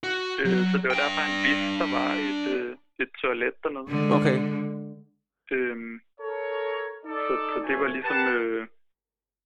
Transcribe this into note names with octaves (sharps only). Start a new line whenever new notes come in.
F#4
F#3
D4 G5
D3 G#3
A4 A#4 C#5
D#4 A4 D5
F#1 A3 G#5
G4 A#4 B4 F#5 A5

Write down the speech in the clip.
Øh, så det var derfor, han vidste, der var et, øh, et toilet dernede. Okay. Øh, så, så det var ligesom øh,